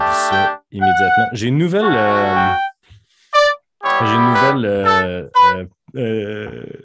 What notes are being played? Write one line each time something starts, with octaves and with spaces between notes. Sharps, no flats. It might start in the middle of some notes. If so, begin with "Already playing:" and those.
Already playing: A3 D4 G4
G5
F#5
A3 C#4 F#4
G5
D5
G3 B3 E4 G4 C#5
B4
A4
B4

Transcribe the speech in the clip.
dis ça immédiatement. J'ai une nouvelle. euh, j'ai une nouvelle euh, euh,